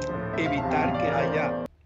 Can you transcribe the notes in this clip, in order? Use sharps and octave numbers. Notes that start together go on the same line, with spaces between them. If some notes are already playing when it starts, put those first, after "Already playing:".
Already playing: A#1 C5
A2 F3
F1 E5
F5
E2 C3 F3 A5
G5
A1 F5
D5
A2 E3 A#4
C5
E2 D5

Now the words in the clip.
evitar que haya